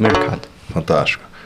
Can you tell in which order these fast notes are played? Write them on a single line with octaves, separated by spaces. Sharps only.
E3 D3 F#3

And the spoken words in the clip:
mercado. Fantástico.